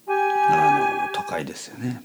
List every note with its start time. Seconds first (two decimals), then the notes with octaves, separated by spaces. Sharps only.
0.07 G4 G#5